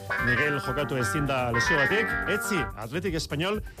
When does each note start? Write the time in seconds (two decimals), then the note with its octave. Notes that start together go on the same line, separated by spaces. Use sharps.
0.09 G3 B4 C#5
0.18 C5 D5
0.27 A#2 C#5 D#5
0.36 C5 D5
0.46 G3
0.63 G3
0.82 A#2
1.00 G3
1.18 A#2
1.36 A#2
1.54 G3 A#4 C5
1.66 A4 B4
1.73 G3
1.78 G#4 A#4
1.90 F#2 G4 A4
2.08 A#3
2.26 A#3
2.44 G3
2.57 G4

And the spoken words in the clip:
Miguel jokatu ezin da lesio batek, etzi Atletik Espainol